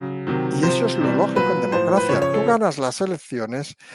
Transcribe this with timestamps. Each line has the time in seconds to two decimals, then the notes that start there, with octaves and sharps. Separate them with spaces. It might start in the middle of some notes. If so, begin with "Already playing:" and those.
Already playing: C#3 F#3
0.27 C3 D#3 F#3
0.63 C3 F3 C5
1.01 C3 E3 G3
1.36 A#2 F#3 B4
1.72 A2 F3 C5
1.97 B4
2.09 C#3 F3 C#5
2.22 C#5
2.34 A4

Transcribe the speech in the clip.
Y eso es lo lógico en democracia. Tú ganas las elecciones,